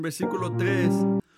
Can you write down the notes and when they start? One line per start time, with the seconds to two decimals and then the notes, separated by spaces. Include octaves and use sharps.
0.23 A#3 A#4
0.38 A#2
0.52 A#2
0.68 C#4
0.82 G3
0.98 G3